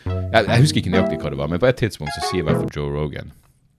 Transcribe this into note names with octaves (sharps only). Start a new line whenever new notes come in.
F#2 E5
G2 D#3 A#3
G3 A#3 E4 G4 E5
F5 G#5 G#6
F#4 G#4 C#6
B2 E3 G#3 A#3 C4